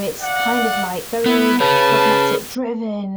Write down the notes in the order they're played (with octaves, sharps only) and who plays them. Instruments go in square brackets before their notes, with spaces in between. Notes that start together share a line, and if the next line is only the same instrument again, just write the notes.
[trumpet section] D5 F5 F#5
[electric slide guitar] B3 [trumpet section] E4
[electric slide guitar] G#4 C#5 [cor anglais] B4 [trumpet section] A5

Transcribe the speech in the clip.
it's kind of like very dogmatic, driven,